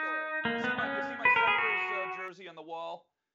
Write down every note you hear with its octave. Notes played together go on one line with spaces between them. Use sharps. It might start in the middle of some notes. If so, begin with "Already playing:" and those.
Already playing: D#4
A#3
B3
B3
C#4
B4
A#4
G#4
F#4